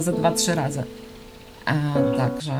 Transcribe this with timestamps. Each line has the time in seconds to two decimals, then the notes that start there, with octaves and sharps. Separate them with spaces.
0.12 A3 B3
1.95 B3 C#4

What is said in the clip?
ze dwa, trzy razy. E, także...